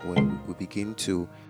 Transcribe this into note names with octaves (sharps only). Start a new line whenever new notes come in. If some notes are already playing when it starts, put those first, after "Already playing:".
C#2 C6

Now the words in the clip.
When we begin to